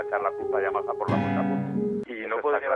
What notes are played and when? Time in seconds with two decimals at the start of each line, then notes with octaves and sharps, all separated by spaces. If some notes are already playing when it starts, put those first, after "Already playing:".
Already playing: G#4
0.40 G4
1.08 C#3 G3 B3
1.68 A#3
1.75 G#3